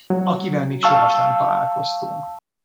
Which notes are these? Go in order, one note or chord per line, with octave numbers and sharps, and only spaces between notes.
F#3
F5 A5 C#6 E6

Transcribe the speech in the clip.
akivel még sohasem találkoztunk.